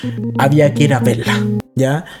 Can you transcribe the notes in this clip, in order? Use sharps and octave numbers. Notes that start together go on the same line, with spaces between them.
A#2 B3
G#3
A#3
A#3
G#3
A#2 G3
A#3
G#3
A#3
G#3
A#2 G#3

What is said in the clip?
había que ir a verla, ¿ya?